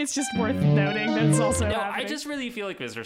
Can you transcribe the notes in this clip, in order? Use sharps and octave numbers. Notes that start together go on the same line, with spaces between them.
G5
F#2
D3
F#5
D#4
D3
C5
F2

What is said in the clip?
It's just worth noting that it's also No, I just really feel like Mr.